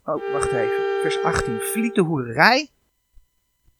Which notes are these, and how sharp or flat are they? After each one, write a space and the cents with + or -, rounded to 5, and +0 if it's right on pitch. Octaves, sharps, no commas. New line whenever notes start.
G4 +15 A#4 -40